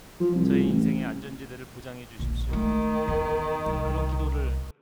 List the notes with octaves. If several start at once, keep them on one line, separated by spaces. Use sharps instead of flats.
F3
C2
A1
A#1 D3
D#3 A3
E2
C2 D3